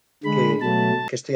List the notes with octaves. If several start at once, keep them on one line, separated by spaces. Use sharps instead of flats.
D3 G#3 B5
B2 F#3 A3 A5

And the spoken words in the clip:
que, estoy